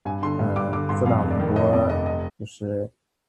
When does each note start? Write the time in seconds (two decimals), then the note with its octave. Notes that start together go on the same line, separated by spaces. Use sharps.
0.05 G2 G#5
0.22 D3 C6
0.39 G2
0.56 G2 D6
0.73 D3 D6
0.89 G2 C6
1.06 F2 F5
1.23 F1
1.31 D5
1.40 D#3
1.55 D#3 D#5
1.73 F2 D5
1.90 F1 D#5
2.06 D#5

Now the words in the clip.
呃说到很多就是